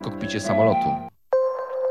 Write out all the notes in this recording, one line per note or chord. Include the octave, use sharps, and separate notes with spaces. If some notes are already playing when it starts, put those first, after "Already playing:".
Already playing: G2 G3 C4 E4
C#5
G#2 F3 A#3 E5
G5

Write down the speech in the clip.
kokpicie samolotu.